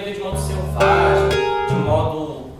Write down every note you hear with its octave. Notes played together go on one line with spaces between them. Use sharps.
D2
F3 G3 D4
G#4 A#4
C3 F#3
D1 F2 A2